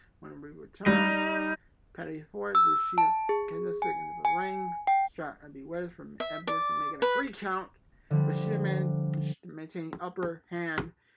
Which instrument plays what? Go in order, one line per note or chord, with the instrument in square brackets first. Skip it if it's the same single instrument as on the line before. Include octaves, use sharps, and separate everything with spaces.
[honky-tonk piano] G3 [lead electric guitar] D#4
[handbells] E6
A5
G#4
G#5
G#5
G5
[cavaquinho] E5
D5
B4
[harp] D3 F3 G3